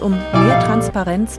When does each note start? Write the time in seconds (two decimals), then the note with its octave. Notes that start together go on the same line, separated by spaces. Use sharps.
0.12 D#4
0.34 B2 G3 E4 D5 G#5
0.50 A#2 F3 A4 F5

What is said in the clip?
um mehr Transparenz